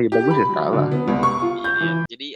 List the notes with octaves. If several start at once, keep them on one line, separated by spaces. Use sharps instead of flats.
G4
B5
F#3
D3
B3
C2
C#6
F4
G6
E3